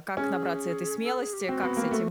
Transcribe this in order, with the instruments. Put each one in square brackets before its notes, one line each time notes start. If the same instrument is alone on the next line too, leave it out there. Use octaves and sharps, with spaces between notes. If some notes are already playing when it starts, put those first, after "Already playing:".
[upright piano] C#4 [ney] G#4
[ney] A4
G#4
G4
[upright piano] C4 [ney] F#4
[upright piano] B3
A#3
A3